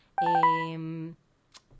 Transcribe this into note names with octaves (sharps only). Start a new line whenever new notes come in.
G5
A5
G5
B5